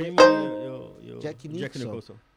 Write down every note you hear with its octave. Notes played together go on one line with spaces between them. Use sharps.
D#4 C5